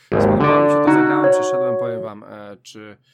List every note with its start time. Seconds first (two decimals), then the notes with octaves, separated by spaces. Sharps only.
0.12 G#1 D#2
0.40 D3 D5
0.87 D#4 F#4
1.24 C#5